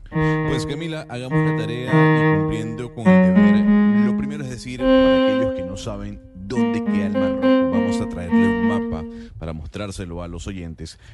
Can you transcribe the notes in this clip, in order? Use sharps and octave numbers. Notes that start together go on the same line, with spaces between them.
D#3
D#3
D#3
F#3
G#3
G#3
C4
A#3
G#3
C4
C4
A#3
A#3